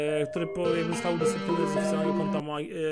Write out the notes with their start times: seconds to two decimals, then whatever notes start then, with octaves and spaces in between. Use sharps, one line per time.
0.08 D#5
0.36 G4
0.65 A3 A#4
0.92 A#3 A5
1.20 G3 A#4
1.49 F4
1.76 D#5
2.05 F4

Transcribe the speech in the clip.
e, które po, jakby zostały udostępnione z oficjalnego konta ma, e,